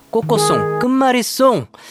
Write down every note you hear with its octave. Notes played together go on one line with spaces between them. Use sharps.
D#3
G#4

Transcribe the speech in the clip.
꼬꼬송 끝말잇송